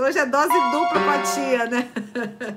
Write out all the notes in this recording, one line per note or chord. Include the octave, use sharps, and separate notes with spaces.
F5 B5 C#6
F#3 G3